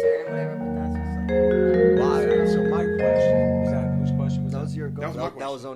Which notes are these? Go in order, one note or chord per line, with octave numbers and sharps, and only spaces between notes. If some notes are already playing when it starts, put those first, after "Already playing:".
Already playing: A#4 C#5
D#3 F#3 A#3
D#2
D#3 F#3 A#3
F#2 G#4 C5
F#4
F3 G#3
F#4 A#4
F#2 G#4
A#4
F3 G#3 G#4
F2 G#4
C#3 F#3 A#3 C5 D#5
C5 D#5
F2
C#3 F#3 A#3